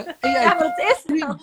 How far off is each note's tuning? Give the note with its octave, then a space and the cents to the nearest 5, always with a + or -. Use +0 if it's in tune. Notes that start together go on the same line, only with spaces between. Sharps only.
F5 +20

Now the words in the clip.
En jij, Ja, maar het is.